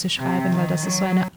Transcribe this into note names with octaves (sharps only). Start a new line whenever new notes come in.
C3
D#3
F#3